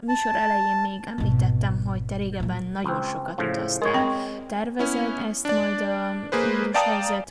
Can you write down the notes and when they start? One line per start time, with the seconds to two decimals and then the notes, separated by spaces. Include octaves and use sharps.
0.09 A5
1.18 G#1 B2
2.40 A#2 F#3
2.84 C#2 C4
3.38 A2 C#3 F3
3.82 G#3 A#4 C#5
3.94 C4 G5
4.79 B3 C#4 E4
5.45 D4 D5
6.32 A#3 G#4 B4 C5
6.74 D5 F5 G5 A5 A#5 D#6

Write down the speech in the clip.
műsor elején még említettem, hogy te régebben nagyon sokat utaztál. Tervezed ezt majd a vírushelyzet